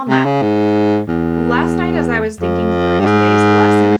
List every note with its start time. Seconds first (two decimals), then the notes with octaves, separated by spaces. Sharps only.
0.09 C3
0.26 C#3
0.42 G#2
1.08 E2
2.40 F2
3.00 G2
3.06 G#2